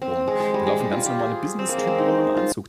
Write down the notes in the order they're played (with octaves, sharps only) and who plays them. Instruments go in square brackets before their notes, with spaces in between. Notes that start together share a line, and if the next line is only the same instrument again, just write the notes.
[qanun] C4
G#3
G#3
G3
G#3
G3
F4
G4
G#4
C4
A#3
G#3
C4
D#4
F4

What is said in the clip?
rum. Da laufen ganz normale Business-Typen rum im Anzug.